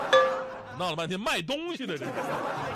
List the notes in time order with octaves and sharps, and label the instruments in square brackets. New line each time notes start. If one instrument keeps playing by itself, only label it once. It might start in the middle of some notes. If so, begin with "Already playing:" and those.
[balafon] C5 D6